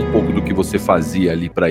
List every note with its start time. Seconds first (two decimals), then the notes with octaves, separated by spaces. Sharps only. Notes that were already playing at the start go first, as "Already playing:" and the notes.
Already playing: D#2 D3 F3 B3 G#4
0.64 A#2 G#3 B3